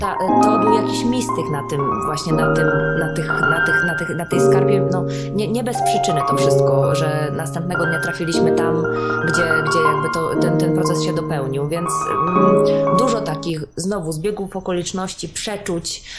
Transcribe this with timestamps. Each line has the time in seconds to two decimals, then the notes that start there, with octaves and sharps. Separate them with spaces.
0.03 C6
0.16 A#5
0.28 A#2 G3 C4 D#4 G#5
0.41 D#6
0.54 D#6
0.67 A#5
1.29 C6
1.79 C#6
1.92 D#6
2.05 C#6
2.30 D#3 A#3 C#4 D#6
2.43 F6
2.55 G6
2.68 F6
2.80 G6
3.30 F6
3.43 F6
3.56 G6
3.69 G6
4.32 C#3 G3 A#3 C#4 D#6
5.75 G5
5.82 F5
5.95 F5
6.09 D#6
6.20 C#6
6.32 C#3 G3 C#4
6.82 D#6
7.75 F6
7.84 G6
8.33 A#2 G3 A#3 D#4
8.84 F6
8.96 D#6
9.10 F6
9.21 G6
9.34 F6
9.51 F6
9.67 C#6
9.85 C6
10.35 D#3 A#3 D#4
10.85 C6
11.76 D#6
11.86 C#6
12.01 D#6
12.11 C#6
12.27 D#6
12.36 D#3 G#3 C#4 C#6
12.87 C#6